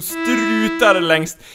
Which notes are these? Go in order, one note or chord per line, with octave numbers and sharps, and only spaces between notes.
E4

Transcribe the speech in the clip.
strutar längst.